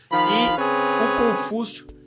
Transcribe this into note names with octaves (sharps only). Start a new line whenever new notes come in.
D#3 F3 F5 B5
C#3 C4 G#4 B4 C#5